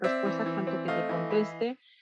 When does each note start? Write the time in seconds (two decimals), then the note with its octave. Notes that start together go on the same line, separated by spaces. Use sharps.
0.04 C4 D5 E5
0.25 E3
0.46 E3
0.67 C4
0.88 A3 D#5 F5
1.09 E3
1.31 E4